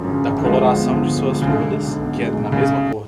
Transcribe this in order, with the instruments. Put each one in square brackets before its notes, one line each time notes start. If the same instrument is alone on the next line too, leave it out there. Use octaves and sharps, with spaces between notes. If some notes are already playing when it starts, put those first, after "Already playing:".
Already playing: [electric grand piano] G#1 F#2 F3 [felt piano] D3
[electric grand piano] C#3
G#1
[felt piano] D3
[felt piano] F3 [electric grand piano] G#3
[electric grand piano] D2
B3
D3
G#3
D2
[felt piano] C#3
[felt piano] D3 [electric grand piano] G#3
[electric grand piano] B1
B1
B2
G#3
B1
[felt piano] C#3 [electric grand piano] A3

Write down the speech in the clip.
da coloração de suas folhas, que é na mesma cor